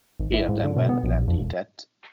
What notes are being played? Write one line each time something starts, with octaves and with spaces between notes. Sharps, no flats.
G#1
E3
G#2
D3
B2
B3
A#1
F2
E1